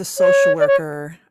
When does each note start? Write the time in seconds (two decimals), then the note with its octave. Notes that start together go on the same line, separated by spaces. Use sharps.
0.18 C#5
0.59 D5
0.67 C#5